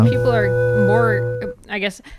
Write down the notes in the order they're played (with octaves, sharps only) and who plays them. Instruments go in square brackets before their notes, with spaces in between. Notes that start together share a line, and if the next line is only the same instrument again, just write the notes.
[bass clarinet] A#2 [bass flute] B4